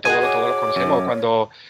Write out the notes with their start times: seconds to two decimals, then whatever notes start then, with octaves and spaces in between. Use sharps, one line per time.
0.05 F#4 G#4 D#5 G5 G#5
0.22 C#5 D6
0.76 F#2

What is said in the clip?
Todos, todos los conocemos. Cuando